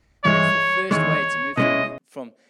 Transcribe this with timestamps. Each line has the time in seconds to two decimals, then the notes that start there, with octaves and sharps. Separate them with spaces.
0.24 G2 E3 G#3 C#5
0.91 E2 D#3 G#3 C#5
1.57 B2 G#3 C#4 E4 D#5